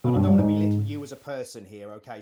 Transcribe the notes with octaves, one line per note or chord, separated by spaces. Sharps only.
B2
G2
G3
G#2